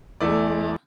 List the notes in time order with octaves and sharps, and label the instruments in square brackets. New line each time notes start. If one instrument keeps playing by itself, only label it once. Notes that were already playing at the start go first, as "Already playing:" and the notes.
[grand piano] E2 E3 A3 E4 D5